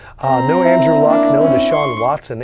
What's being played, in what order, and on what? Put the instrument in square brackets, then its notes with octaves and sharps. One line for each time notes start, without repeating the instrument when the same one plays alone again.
[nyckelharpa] C4 A#5
[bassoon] E4
[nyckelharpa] A#3 D4
C4 C#4
C6 C#6